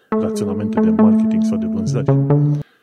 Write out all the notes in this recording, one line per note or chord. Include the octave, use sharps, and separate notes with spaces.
A3
G#3
A3
A3
A3
C#3
C#3
D3